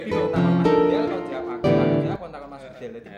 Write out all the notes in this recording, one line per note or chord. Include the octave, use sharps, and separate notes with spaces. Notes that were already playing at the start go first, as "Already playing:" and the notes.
E3 D4 A4 B4
C3 F3 C#4
D4 D#4 A4 A#4
F4
A2 D3 E3 B3 G4 D5